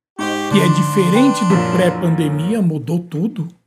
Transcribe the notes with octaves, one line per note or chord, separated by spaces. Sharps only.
G#2 G4 C5 D#5 C#6
D3 D4 C6
B4 G5
A#1 F#2 F3 E4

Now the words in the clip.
que é diferente do pré-pandemia, mudou tudo,